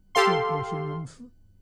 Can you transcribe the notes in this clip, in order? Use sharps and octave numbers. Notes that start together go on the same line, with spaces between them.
G4 A4 F5 C6